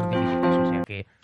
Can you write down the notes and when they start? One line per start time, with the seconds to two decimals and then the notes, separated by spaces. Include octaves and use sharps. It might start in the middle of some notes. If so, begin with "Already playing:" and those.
Already playing: F3
0.13 C4 F4 C5
0.43 F3 C4 F4 C5